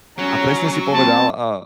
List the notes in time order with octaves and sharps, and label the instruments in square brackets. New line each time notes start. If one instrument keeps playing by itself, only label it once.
[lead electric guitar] F#3 [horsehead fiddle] C#4 A#5
[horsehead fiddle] A#3 C4 [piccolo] A5